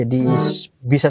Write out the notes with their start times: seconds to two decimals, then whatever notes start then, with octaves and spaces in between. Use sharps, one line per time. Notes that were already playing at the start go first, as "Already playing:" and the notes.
0.21 A3
0.24 F#4
0.27 D#3
0.30 G3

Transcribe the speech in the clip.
Jadi bisa